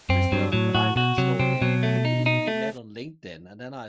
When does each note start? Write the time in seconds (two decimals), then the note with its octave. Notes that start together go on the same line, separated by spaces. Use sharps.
0.09 F#2 C4
0.32 G2 F#3
0.53 A2 F#3
0.75 A2 F#4
0.96 B2 F#4
1.18 C3 F#3
1.40 C3 C4
1.62 B2 F#3
1.83 A3
2.05 D#4
2.26 D#4
2.47 A3